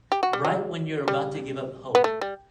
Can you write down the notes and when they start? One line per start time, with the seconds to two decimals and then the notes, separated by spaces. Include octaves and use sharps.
0.12 G4
0.23 F#4
0.33 G3
0.45 F#3
1.08 G3
1.95 B3
2.04 A3
2.21 G3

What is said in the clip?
right when you're about to give up hope,